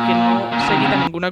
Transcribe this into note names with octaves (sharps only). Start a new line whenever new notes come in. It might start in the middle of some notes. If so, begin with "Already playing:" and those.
Already playing: A#2
A#2
C#3
D#3
C3
C#3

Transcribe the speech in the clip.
que no se quita ninguna